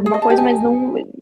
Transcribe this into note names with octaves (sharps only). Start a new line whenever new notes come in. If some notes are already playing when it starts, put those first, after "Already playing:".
G#4
D#5
A5
G4
G#5